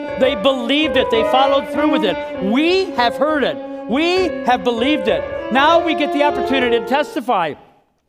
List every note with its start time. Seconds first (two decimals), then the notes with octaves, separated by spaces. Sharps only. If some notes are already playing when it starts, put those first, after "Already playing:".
Already playing: D4
0.08 C#5
0.23 D5
0.54 C#4
0.83 C5
0.94 B4
1.14 D4 D#5
1.74 D#4 D5
2.05 D4
2.35 C4 C#5
2.66 C#4
2.96 C5
3.26 C#4
4.17 C4 C#5
4.77 D4 C5
5.07 C#5
5.19 D5
5.30 C#5
5.38 E4
5.57 D#5
5.68 F4 D5
6.29 G#4
6.44 A4
6.60 A#4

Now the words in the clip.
they believed it, they followed through with it. We have heard it, we have believed it. Now we get the opportunity to testify.